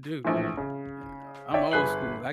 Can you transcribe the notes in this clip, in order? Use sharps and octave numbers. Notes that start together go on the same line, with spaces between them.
A#1 A2 E3
C#3
C#5 D5 E5 G5
G1 G#4 B4 F#6 C7 F#7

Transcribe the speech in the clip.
do. You know, I'm old school. I